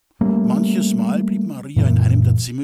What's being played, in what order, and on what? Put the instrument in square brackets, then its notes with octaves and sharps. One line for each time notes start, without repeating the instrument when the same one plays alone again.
[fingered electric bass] G3 A3 A#3 C#4
F#2 A#2 E3